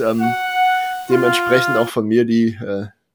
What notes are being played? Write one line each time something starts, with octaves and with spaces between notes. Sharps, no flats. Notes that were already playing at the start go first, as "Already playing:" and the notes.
F#5
F4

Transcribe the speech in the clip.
Ähm, dementsprechend auch von mir die äh,